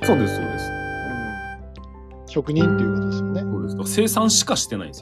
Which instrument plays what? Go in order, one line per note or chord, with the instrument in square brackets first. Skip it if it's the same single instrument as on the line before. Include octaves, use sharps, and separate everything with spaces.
[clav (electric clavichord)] G1 D5 [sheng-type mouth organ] G5
[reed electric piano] G#2 G3 G4 F6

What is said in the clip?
そうです、そうです。うん。職人っていうことですよね。そうです。だから生産しかしてないんです。